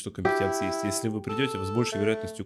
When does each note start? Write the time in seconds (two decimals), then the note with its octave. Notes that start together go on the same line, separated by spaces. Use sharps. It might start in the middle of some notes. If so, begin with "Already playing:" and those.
0.25 E4 G4
1.29 A4
1.92 A3